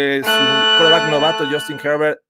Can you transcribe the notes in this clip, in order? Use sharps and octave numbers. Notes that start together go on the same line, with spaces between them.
A3 F#6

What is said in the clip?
su coreback novato Justin Herbert